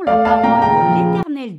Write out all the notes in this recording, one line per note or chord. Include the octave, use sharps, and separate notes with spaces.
A3 D5 F5
A3 F5 A5
A#2 G5 A#5
C#3 G5 A#5
F3
C#3